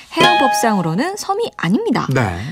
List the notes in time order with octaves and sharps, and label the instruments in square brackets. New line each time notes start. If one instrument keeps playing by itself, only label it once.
[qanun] D#5 G#5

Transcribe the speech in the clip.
해양법상으로는 섬이 아닙니다. 네.